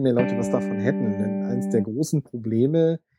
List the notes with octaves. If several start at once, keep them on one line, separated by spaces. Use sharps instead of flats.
G3 D4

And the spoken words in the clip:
mehr Leute was davon hätten. Denn eines der großen Probleme,